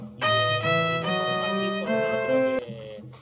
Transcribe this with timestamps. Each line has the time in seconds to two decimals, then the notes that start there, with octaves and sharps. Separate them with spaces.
0.21 A2 D#5
0.62 E3 E5
1.04 F#3 D#5
1.46 G3
1.86 A3 C5
2.28 C4